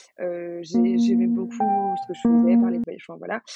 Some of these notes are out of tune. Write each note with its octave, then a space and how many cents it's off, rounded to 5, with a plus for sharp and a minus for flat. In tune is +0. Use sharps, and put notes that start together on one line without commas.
A#3 +10
G5 +10
A#3 +10